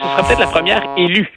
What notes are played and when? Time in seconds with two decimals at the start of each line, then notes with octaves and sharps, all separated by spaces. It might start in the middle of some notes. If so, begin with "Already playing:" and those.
Already playing: C#3
0.51 C#3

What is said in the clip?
Ce sera peut-être la première élue.